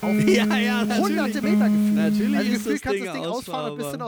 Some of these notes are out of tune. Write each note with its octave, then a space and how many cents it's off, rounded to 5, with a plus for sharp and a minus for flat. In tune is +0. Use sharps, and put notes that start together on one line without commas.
G#3 +25
G#3 +10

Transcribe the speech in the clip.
Auf Ja, ja, hunderte natürlich. Meter gefühlt. Natürlich also ist gefühlt das kannst du das Ding ausfahren und bist in ausfahrbar.